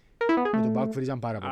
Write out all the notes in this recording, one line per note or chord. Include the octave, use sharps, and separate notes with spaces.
A#4
E4
B3
G#4
A3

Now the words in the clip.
Με τον Μπάουκ βρίζαν πάρα πολύ.